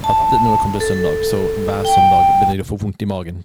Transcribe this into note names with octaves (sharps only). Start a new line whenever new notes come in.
A5
A4
G5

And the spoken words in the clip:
At Ja. når det kommer til søndag, så hver søndag begynner de å få vondt i magen